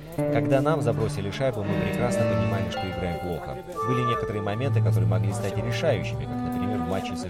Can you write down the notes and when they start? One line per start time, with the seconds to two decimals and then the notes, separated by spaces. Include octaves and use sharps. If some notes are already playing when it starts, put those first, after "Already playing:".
0.18 D3
1.63 D#3 F#3 G3
2.11 A2 A3 D5
2.74 C5 G5
3.75 A4 D6
4.54 A2
5.27 A#2 G3
6.24 B3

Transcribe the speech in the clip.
Когда нам забросили шайбу, мы прекрасно понимали, что играем плохо. Были некоторые моменты, которые могли стать решающими, как, например, в матче со